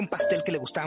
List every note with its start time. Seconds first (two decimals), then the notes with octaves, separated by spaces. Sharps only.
0.20 D5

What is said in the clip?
un pastel que le gustaba